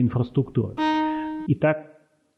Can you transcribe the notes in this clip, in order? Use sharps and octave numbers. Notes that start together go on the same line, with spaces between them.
D#4